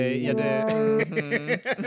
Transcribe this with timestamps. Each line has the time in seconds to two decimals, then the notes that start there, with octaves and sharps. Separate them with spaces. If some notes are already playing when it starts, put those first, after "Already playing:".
Already playing: B2
0.23 A3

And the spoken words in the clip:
jag, det,